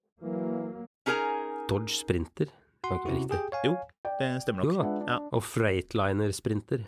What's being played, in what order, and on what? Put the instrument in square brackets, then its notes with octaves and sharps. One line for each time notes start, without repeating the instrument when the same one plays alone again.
[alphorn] E3 [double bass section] F#3 A#3
[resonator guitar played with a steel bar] C#4 D#4 G#4 A#4 G#5 A#5
[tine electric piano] F#4 F#5 C6
C3 C#4 E4 F#4
G4 G#4 G5
C#5 F5 G#5
[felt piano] D5 G5
G#3 D4 F4 B4 E5 F#5
D4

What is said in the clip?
Dodge Sprinter. Det kan ikke være riktig. Jo, det stemmer Jo nok. da. Ja. Og Freightliner Sprinter.